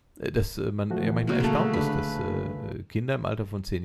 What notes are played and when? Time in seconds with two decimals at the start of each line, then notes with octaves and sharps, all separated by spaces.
0.90 F3 A3 F#4
1.06 D2 E3
1.27 A#3 F#4
1.40 A#2 C#3 A3
1.73 D3 D4 B4